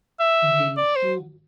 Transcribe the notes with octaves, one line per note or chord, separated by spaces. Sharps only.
E5
D5
C5